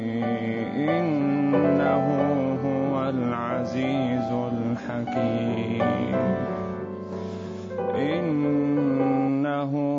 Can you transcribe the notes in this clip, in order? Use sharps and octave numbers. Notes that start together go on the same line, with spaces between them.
A2 G3 D5 F#5
A2 G3
A2 G3 D5 F#5
A2 G3
F#2 F#3 A3 B4 D5
C5 E5
F#2 F#3 A3 E5 G5
F#2 F#3 A3 D5 F#5
F#2 F#3 A3
F#2 E3 G3
F#2 E3 G3
F#2 E3 G3 C5 E5
F#2 E3 G3 D5 F#5
E5 G5
E5 G5
E2 D3 G3 E5 G5
E2 D3 G3
E2 D3 G3
F#5
E2 D3 G3 C5 E5
G2 F#3 A3
G2 F#3 A3 D5 F#5
G2 F#3 A3 C5 E5
G2 F#3 A3
G2 F#3 A3
G2 F#3 A3
G2 F#3 A3
C5
G2 F#3 A3 G4 B4
B4
A4 C5
E2 D3 A3 B4 D5
E2 D3 A3 A4 C5
E2 D3 A3 B4
C5
G4 B4
D3 A3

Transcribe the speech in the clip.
إنه هو العزيز الحكيم. إنه